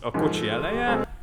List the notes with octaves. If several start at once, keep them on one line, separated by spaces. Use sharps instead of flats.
G#2 F3 G#3 A#4
A4
A4
G4
B2 G#3 C4 A4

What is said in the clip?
a kocsi eleje,